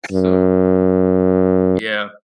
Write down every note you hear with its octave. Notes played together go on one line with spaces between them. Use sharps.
F#2